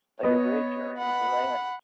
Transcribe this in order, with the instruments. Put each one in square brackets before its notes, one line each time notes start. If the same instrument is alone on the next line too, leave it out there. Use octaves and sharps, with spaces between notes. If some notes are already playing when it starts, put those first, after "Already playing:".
[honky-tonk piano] B3 D#5 [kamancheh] C#5
[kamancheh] F#5 B5